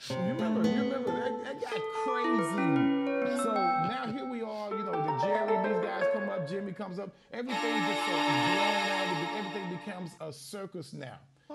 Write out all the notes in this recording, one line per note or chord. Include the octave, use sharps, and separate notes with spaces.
C3
A3
B3
A4
A4
A5
D6
E4
B4
C#4
B4
C#5
B3
E6
G5
A4
G4
A#5
D5
E5
A4
C5
F4
C#5
D4 F4 A4 G#5 A#5 A#6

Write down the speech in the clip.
You remember? You remember that, that got crazy. So now here we are. You know, the Jerry and these guys come up. Jimmy comes up. Everything just so blown out. Everything becomes a circus now.